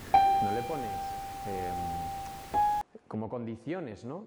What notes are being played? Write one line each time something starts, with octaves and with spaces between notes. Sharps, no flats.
G5
G#5